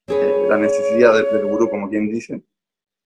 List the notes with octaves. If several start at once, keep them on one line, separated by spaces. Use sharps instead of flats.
C4 G#4 B4 C#5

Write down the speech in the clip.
eh, necesidad del gurú, como quien dice.